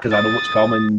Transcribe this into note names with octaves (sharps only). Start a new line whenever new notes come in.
D#6 A6